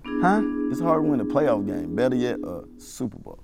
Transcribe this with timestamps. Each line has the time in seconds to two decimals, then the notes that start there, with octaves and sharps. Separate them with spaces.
0.05 B3 D4 E4 G#4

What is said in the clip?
Huh? It's hard to win a playoff game. Better yet, a Super Bowl.